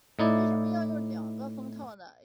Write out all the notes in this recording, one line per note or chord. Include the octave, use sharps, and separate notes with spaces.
A2 D#4 E4 D5